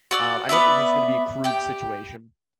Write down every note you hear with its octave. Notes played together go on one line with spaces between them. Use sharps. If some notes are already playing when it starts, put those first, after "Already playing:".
F#4 D5 E6
B3 B4 D5 E5
G4 G5